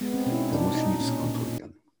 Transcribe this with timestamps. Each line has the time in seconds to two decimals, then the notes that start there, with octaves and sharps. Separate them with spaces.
0.01 G#3 B3
0.14 C4
0.26 B2 C#4
0.32 E4
0.38 D#4
0.50 B2 D4
0.75 B2 D#4
1.00 A#2 C#4
1.25 A#2